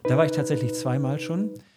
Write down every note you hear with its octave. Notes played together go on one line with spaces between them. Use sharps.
D#4 B4